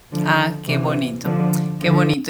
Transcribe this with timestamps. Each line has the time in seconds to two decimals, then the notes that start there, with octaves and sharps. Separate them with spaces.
0.12 D3 F3
0.68 C3 E3
1.24 D3 F3
1.80 D3 F3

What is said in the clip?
Ah, qué bonito. Qué bonito.